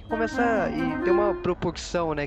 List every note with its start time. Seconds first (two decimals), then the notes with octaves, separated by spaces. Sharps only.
0.09 D#4
0.32 C4
0.55 A#3
0.77 C4
0.89 D#4
1.00 F4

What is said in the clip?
começa. E tem uma proporção, né?